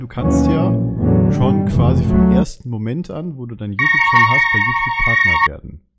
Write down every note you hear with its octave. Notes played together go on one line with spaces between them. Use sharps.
D#2 B2 E3 F#3 C#4
A#1
A1 E2 A2 D3 F#3
G2 B2 G3
F1 C#3 E3
C#2 F#3 A3
A#5 C#6